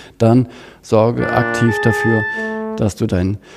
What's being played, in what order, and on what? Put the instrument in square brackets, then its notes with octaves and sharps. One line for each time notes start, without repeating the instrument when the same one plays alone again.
[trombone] A#2 [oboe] D4
[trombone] G#4 [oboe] A5
[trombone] A3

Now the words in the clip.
dann sorge aktiv dafür, dass du dein